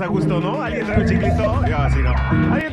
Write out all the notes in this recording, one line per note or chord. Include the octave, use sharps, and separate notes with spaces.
D#3 G#3
F2 A#2 A3
G#1 E2
C2
F#2 A#2 D#3